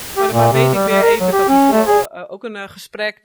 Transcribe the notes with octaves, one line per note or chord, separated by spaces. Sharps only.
G4
A#2
C3
G3
G3
A#4
F#3
G4
C#4
A3
G#4